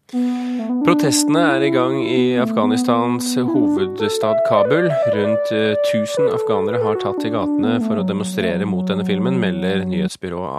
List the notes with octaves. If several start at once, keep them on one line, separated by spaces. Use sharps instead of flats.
B3
A3
B3
D4
E4
B3
A3
B3
B3
E4
D4
F#4
A4
E5
D5
B4
D5
E5
D5
B4
D5
D5
B4
A4
B4
A4
F#4
D4
D4
B3
A3
F#3
F#3
F#3
A3
F#3
F#3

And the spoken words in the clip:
Protestene er i gang i Afghanistans hovedstad Kabul. Rundt 1000 afghanere har tatt til gatene for å demonstrere mot denne filmen, melder nyhetsbyrået